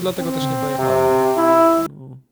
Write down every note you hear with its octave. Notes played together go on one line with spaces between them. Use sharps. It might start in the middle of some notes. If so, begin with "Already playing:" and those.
C4
C3
E4